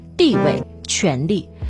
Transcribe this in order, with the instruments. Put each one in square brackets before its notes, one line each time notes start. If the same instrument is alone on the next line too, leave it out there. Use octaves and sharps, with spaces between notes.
[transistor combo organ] C3 D#3 A#3 [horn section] G3